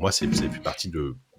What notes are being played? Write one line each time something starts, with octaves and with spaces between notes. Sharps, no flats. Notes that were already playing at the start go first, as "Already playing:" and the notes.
A3
F4
D#3
D#4